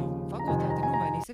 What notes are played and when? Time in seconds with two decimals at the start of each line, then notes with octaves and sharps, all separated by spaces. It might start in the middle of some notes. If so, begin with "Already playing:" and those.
Already playing: D#2 C#3 F3
0.39 A#5
0.47 F2 C3 D#3 G#5
0.70 A#5
0.83 G#5
0.94 A#5